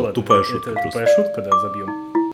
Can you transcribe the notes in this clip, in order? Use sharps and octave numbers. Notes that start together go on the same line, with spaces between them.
D6
F5
D5
D6
D#4
E4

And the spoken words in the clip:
ладно, Тупая это шутка просто. Тупая шутка, да, забьем.